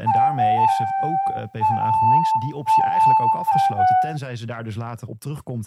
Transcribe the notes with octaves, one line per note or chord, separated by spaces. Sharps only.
A5
G5
F#5
A5
G5
A5
G5
A5
A5
G5
A5
A5
G5
F#5